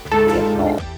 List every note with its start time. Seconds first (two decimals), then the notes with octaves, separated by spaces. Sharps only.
0.11 G#2 A4
0.27 F4
0.42 G#3
0.57 D4